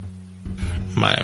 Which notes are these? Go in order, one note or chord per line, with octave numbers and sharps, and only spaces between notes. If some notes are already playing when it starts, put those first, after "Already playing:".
Already playing: F#2
F#2
F2
F#2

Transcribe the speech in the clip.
Madre